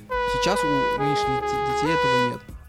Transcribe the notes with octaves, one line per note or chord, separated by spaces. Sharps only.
B4
B4
G#4
G#4
B4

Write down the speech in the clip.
Сейчас у нынешних детей этого нет.